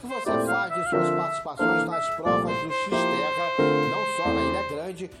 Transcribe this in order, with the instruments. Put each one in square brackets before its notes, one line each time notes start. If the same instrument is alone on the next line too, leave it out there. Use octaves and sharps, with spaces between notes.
[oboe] C5
[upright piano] A#2 A3 C4 E4 G4 [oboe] D5
[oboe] F5
E5
F5
[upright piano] D3 F3 C4 F4 A#4 [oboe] E5
[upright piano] E3 A#3 D4 A4 C5 [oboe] F5
[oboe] E5
[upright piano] C2 A#2 F3 A3 [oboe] D5
[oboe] C5
C5
[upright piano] F3 A#3 E4 G4 [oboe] C5
[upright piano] D3 A3 C4 F4 A#4
E2 E3 A3 C4